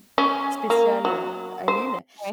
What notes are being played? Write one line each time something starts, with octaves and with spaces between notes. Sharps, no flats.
C#4
A#3
F#3
C5